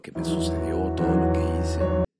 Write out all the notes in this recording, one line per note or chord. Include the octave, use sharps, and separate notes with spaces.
E2 D#3 F#3 E4
F#4
E2 D#3 F#3 F#4
D#3 F#3 C#5